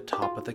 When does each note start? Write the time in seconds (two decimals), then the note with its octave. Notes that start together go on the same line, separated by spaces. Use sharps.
0.13 G4
0.22 F4